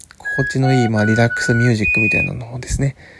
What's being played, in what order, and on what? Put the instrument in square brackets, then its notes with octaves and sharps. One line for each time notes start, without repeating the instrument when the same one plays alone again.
[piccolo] G#6
F#5
F#6
F#6
D#7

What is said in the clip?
心地のいい、まあ、リラックスミュージックみたいなのをですね、